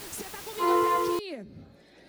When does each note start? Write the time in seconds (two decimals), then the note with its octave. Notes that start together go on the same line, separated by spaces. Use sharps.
0.59 F4 A4 B4 C6